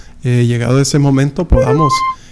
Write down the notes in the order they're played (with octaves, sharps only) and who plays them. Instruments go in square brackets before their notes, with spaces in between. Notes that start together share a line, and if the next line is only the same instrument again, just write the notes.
[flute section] C5
A4
C6
C6